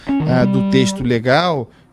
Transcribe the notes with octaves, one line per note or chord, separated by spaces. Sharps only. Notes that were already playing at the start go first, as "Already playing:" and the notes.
C#4
D#3
F3
G3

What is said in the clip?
uh, do texto legal